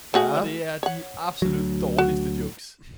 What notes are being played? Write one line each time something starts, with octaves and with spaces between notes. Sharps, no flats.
A3 F#4 G#4
C#5 F#5
D2 F#3
F#4